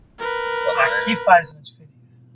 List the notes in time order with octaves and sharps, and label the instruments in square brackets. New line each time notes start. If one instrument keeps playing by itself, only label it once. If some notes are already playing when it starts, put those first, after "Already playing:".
[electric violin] A#4 B4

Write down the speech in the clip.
Pô, não é- Aqui faz uma diferença.